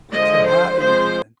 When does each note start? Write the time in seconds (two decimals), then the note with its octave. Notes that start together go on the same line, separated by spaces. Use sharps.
0.12 D3 F3 G#3 D#5
0.46 C5
0.78 F3 G#3 C4 C5